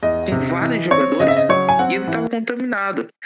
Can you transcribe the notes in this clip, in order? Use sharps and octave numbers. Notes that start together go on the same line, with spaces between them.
E2 D#5
C3
E3
C4 C#5
C#3 D#5
E5
D#5
F#3 C#5
G#5
C4 F#5
E3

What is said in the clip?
com vários jogadores e ele estava contaminado.